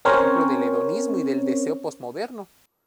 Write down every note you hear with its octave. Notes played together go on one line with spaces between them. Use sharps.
C4 C#4 A#4 C5 C#5